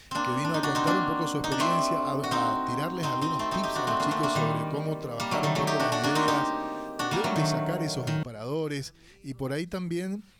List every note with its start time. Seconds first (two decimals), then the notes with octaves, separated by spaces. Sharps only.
0.11 A#3 C4 D4
0.44 D4
0.54 D#4
0.63 D4 F#4
0.75 C4 D#4
0.87 A#3 D4
1.44 D#4
1.52 D4
1.60 A3 C4
2.23 F#4
2.31 C4 D#4
3.03 C4 D#4
3.21 C4 D#4
3.39 A3 C4
3.51 C4 D#4
3.63 D#4 G4
3.75 D4 F#4
3.87 A3 C4
4.00 A#3 D4
4.11 A3 C4
4.23 A#3 D4
4.35 D#3 G3
5.20 G3 A#3
5.31 F#3 A3
5.43 D#3 G3
5.55 F#3 A3
5.67 D#4 G4
5.80 D4 F#4
5.92 D4 F#4
6.03 A#3 D4
6.15 C4 D#4
6.28 D#4 G4
6.99 D4 F#4
7.11 G3 A#3
7.24 F#3 A3
7.36 D#3
8.07 D#3